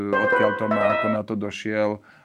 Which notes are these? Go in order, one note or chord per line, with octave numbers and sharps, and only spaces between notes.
C5
C5
B4
E5
D#5
E5